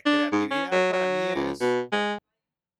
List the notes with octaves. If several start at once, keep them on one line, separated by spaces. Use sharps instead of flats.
D4
G#2
C#4
F#3
F#3
C#2
B2
G#3